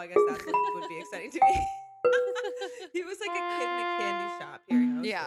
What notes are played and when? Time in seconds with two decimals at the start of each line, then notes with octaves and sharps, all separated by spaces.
0.16 G#4
0.54 B5
1.42 G5
2.05 B4
3.27 F4
4.71 B3